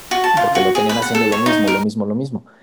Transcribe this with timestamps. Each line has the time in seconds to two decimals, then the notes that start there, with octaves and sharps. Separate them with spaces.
0.11 F#4
0.24 A5
0.37 F4
0.55 F#4
0.75 G#4
0.89 B4
1.02 F#5
1.15 A4
1.32 C#5
1.46 D#4
1.67 A#4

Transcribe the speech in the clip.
porque lo tenían haciendo lo mismo, lo mismo, lo mismo.